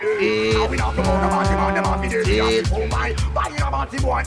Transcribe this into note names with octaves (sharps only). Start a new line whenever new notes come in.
F#3 G3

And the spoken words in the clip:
Eh. How we not promote the party man, them off it. Eh. Oh my, my, in a party boy.